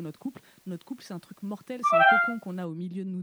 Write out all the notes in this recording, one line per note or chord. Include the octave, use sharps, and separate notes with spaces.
D6
E5
G5
F5